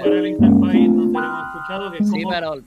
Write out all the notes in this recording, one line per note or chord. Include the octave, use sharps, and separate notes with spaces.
D#4 G#4 D5
G2 G#3 A#3 C#4
A3 A#3 C4 D4 F4
G5 B5 C6 D#6 F6 F#6
G#3